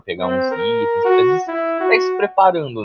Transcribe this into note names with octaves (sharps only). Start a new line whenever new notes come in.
C4
A#4
F#4
E4
F#4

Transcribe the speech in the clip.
pegar uns itens, para ir se preparando,